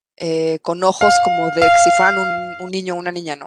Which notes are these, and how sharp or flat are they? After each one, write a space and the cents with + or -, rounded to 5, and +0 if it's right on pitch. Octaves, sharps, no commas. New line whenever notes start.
F5 +15
F5 -15